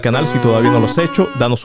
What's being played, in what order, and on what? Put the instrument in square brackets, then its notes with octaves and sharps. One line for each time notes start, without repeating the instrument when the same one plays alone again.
[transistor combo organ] B2 B3 F#4 [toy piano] G#4
[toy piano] D4 F4 B5
[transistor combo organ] C#4 F6 [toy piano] C#6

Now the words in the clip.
canal si todavía no lo has hecho, danos